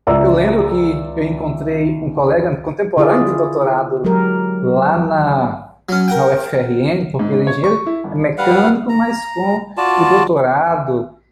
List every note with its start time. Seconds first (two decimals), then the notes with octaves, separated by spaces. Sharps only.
0.07 C#2 D5 E5 A#5
2.97 D3 E4 F4 G#4 D5 F5
4.05 F#3 G#3 G4 A#4
5.89 F#3 C#4
6.08 A#4 F#5 G5
7.19 G#2
7.32 G#2
7.47 C#5
7.64 C#6
7.86 E4
8.04 G1
8.38 G3 B4 F5 F#5
8.89 A#5
9.77 F4 F#4 D5 A5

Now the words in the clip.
eu lembro que eu encontrei um colega contemporâneo de doutorado lá na, na UFRN, porque ele é engenheiro é mecânico, mas com o doutorado